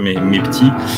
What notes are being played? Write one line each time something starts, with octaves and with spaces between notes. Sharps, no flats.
C#3 E3
B2 D3
G2 B2
A2